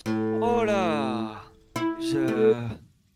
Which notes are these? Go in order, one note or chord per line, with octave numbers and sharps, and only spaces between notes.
A2
E4
A3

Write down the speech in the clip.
Oh là, je